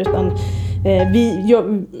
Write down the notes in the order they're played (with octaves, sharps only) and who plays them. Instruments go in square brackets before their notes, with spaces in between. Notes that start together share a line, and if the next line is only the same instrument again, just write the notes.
[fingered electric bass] A#1 F#2 A2 [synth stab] G4 G#4
[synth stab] G#5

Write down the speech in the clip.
Utan, eh, vi, jag,